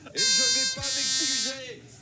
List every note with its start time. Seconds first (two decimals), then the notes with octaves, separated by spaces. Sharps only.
0.18 C5
0.83 C4